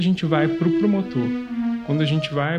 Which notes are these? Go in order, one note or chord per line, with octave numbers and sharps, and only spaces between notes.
E4
B3
A#3
D#5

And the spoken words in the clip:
gente vai para o promotor, quando a gente vai